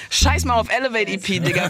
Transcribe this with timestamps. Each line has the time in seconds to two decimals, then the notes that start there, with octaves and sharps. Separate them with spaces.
0.22 E2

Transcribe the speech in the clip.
Scheiß mal auf Elevate EP, Digga.